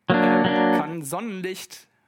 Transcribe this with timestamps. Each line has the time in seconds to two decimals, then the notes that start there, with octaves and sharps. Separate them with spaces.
0.10 F#3 A#3 D4
0.44 F#3 A#3 D4